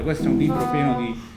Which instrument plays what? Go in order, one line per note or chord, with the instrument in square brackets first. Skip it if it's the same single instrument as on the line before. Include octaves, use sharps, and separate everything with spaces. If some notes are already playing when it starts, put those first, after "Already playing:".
[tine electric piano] E3 G#3 B3 E4
[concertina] C4
B3